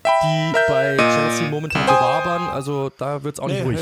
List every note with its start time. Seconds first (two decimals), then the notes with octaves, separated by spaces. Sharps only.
0.05 E5 G5 B5
0.54 A#4 E5 G6
0.98 A#2 D#5 D#7
1.70 C2 E7
1.87 C5 G5 G#5 D#6